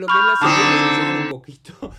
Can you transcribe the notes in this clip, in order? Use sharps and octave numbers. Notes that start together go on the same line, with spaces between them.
B5 C#6 F6 G6
D3 C4 D#4 A5 D6 D#6